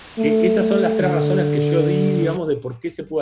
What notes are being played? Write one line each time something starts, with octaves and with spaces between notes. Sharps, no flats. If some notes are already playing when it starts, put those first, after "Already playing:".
A3
A3
D3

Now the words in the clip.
que, esas son las tres razones que yo di, digamos, de por qué se pudo